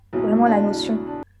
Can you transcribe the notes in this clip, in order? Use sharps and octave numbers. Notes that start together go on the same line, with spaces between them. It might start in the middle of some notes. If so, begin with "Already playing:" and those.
B1 B2 F#3 E4
E4
D4
E4
D4
D4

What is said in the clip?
vraiment la notion